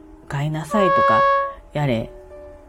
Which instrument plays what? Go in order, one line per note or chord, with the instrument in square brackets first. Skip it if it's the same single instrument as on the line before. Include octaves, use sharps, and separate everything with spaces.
[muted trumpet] C#5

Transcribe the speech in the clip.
買いなさいとかやれ